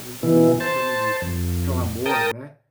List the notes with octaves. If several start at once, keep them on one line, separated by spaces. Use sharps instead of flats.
B2 E3
C5 A5
F2
A#4 G5 A5 D#6